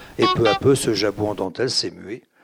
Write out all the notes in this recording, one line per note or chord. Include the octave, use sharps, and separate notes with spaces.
F#4
G4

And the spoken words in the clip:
et peu à peu ce jabot en dentelle s'est mué